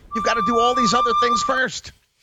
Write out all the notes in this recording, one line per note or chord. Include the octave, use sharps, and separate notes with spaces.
D6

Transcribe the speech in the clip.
You've got to do all these other things first.